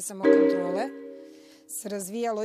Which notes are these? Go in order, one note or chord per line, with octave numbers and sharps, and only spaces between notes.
C#4 D#4 G4 A#4 C#5